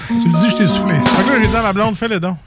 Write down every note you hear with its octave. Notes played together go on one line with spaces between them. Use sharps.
A#3
D#5
F#4
G2
C6
B3
A4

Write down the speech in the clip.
Tu le dis, je t'ai soufflé. Fait que là, j'ai dit à ma blonde, fais-le donc.